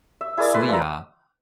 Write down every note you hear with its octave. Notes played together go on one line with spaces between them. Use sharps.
E5
E4 G#4 A#4 D5
B4 B5 C6
F3 A#5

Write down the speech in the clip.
所以啊，